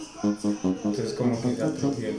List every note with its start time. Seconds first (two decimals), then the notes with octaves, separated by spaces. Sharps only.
0.23 G#2
0.44 G#2
0.64 F#2
0.84 G#2
1.23 B2
1.44 B2
1.63 D#3
1.83 C#3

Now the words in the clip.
Entonces como que se atrofia el